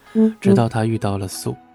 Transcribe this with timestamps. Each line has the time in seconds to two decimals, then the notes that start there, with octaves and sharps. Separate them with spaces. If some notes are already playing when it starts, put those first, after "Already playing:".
0.16 A3
0.45 G3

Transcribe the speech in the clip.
直到他遇到了素，